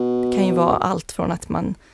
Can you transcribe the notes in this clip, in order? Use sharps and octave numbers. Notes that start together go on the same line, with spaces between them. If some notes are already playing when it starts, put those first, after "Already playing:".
Already playing: B2